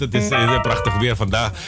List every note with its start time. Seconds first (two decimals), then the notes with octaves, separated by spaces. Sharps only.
0.15 G#3
0.32 C#5 D#5 E5 G5 D6
0.47 D#5 E5 A#5 D6 E6
0.65 A#4 B4 D5
0.85 F5 A#5 D6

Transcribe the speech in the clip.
Het is, is prachtig weer vandaag.